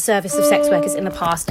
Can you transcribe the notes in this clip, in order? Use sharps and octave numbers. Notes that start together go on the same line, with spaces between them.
D4